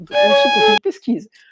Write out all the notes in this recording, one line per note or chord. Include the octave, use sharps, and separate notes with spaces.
D5 G#5
C#5
A4